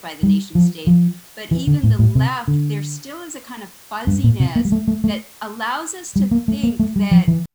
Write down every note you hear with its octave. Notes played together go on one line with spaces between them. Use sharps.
G3
F3
F3
E3
D3
A2
A2
C3
D3
G2
A#2
C3
A#3
G3
A3
A3
A3
G3
A#3
A3
A#3
A3
G3
F3
E3